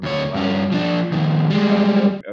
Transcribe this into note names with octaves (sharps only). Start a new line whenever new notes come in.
D2 C#5
G2 C#4
F3 D4
F2 D#3
G3 G#3